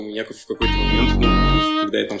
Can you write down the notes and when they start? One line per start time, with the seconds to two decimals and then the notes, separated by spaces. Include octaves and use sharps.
0.62 F#1 D#4 A#5
1.23 D#4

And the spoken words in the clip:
меня в какой-то момент, ну, когда я там